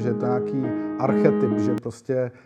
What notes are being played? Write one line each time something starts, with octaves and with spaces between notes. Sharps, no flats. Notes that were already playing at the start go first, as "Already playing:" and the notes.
Already playing: D#3 G#3
G#4
D#4
G#3
D#4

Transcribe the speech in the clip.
že je to nějaký archetyp, že prostě